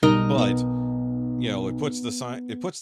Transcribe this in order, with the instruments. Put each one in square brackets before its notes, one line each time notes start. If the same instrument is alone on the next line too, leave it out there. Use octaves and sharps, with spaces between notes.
[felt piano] B1 [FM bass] G3 [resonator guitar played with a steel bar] D#4 A#4 D#5
[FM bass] B3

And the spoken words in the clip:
but you know, it puts the sci- it puts